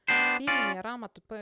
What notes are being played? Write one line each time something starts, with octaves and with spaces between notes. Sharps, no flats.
B3 D4 G4 C5
C#4 F4 D5